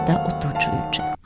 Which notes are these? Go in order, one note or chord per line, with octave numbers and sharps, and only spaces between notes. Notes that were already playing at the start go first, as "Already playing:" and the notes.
Already playing: D#2 D#3 F#3 A3 C4 F#5 A5
F5
F5 A5
F#5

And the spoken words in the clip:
та оточуючих.